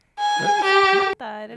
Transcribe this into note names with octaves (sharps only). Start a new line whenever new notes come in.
G#5
G4